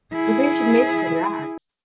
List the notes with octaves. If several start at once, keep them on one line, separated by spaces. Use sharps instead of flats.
E4 G#4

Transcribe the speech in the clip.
wat heeft je het meest geraakt